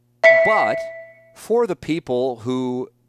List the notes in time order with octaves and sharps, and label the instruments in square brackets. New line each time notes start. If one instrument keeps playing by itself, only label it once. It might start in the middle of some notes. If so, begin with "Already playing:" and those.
[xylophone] E5 B6 C#7